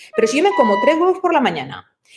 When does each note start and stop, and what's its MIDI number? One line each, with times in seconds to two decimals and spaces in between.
0.14 0.36 75
0.51 0.98 83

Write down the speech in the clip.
Pero si yo me como tres huevos por la mañana,